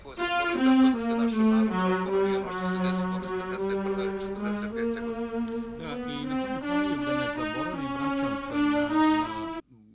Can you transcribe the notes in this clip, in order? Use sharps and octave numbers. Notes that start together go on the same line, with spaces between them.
F4
C4
A#3
A3
F#3
G3
F#3
F#3
G3
G#3
A#3
B3
C4
D4
D4
D#4
C#4
D4
D#4
E4